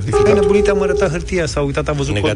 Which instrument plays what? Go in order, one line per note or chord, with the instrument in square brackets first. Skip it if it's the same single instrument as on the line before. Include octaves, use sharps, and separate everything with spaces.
[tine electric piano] G4 G#4